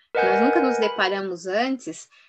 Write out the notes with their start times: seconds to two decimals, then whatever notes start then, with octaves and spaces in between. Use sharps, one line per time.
0.15 A#4 B4 D#5 F#5 G#5 G6
0.83 B5